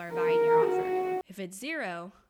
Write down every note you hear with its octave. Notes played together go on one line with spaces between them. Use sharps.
A#4
F#4